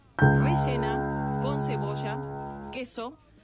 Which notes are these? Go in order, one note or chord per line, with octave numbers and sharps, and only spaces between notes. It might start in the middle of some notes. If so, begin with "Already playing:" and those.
C#2 G6